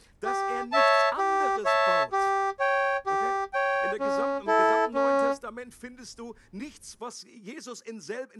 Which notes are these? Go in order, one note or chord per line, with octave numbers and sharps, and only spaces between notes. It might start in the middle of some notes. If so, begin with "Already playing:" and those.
G4
C#5 E5 A5
G4
C#5 E5 A5
G4
C#5 G5
G4
C#5 G5
C#4
E4 A4
C#4